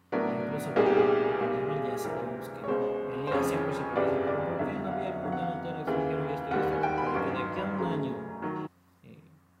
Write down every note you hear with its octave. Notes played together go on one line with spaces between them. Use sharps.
A2 F#3 B3 D4 A#4
C2 A#2 G3 B3 D#4 G#4
G4
G#4
B1 A#2 G3
D2 C3 E3 G3 C4 A#4
C#5
C#2 B2 G#3 C5
C5
F1 F2 C#3 F3 C#5
G1 F2 C#3 E3 G3 D5
D5
F2 D3 F#3 B3 E4 E5
F#5
F5
F2 D3 F#3 B3 F5
F#5
F5
D#2 C#3 E3
E1 D#2 D#3 G3 F#5
G#5
G5
B5
C6
A1 G2 D#3 F#3 C#6
C6
B5
D2 C#3 F#3 A3 A#5
D#3 F#3